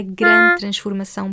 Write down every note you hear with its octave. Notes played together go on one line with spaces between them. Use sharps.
F4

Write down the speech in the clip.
grande transformação